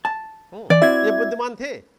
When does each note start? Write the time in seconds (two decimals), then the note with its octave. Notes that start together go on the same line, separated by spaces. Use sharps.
0.05 A5
0.70 E3 D5
0.82 C4 E4 F#4 E5 G#6